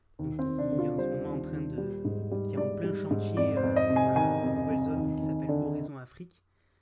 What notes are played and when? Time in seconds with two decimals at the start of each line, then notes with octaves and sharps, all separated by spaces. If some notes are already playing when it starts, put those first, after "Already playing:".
0.19 D#2
0.39 C4
0.45 D#2
0.58 D4
0.72 D3
0.79 F4
0.98 G3 C5
1.25 D#2
1.52 D#2
1.78 G3
2.05 G#2
2.31 G3
2.57 G#2 D5
2.84 G3
3.10 G#2
3.37 F2 D5
3.57 C5
3.63 F2
3.76 D#5
3.90 C3
3.96 G#5
4.16 D#3 G#5
4.43 F2
4.70 F2
4.96 D#2
5.22 D#2
5.49 D3